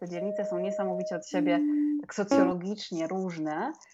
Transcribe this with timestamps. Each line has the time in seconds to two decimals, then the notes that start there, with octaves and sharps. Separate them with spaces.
0.15 D#5
1.32 D4
2.31 C#4 E4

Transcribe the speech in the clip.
Te dzielnice są niesamowicie od siebie tak socjologicznie różne,